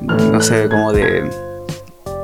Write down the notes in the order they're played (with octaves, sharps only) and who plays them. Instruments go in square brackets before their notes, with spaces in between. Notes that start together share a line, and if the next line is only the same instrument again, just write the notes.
[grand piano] A2 E3 A3 F6
F#6
G#6
G#6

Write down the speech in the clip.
no sé, como de,